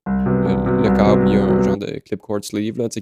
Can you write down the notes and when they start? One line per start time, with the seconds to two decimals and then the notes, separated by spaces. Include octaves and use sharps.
0.06 C2
0.26 C3 F#3 B3
0.46 C2
0.66 C3 F#3 B3
0.86 C2
1.06 C3 F#3 B3
1.26 C2
1.46 C3 F#3 B3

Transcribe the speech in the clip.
le- le câble, il y a un genre de clip cord sleeve là, tu sais,